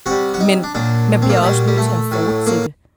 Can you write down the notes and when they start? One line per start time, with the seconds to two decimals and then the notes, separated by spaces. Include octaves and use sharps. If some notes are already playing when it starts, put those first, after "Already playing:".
0.06 C3 G3 F#4
0.34 F#4
0.40 D#4
0.63 D4
0.74 A#2 F#3 D4
1.22 C4
1.29 A#3
1.36 A3
1.43 A#2 F#3 G3
1.68 G3
1.78 A3
2.11 A2 F#3
2.46 A#3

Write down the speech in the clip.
men man bliver også nødt til at fortsætte,